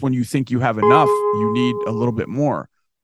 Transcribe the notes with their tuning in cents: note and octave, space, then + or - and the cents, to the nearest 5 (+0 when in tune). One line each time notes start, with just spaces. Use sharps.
G#4 +0 C6 -25